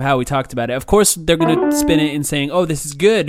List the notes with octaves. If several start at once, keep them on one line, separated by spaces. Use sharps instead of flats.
E4
A#3
F4
F#4
D4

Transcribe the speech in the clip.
how we talked about it? Of course they're going to spin it in saying oh this is good.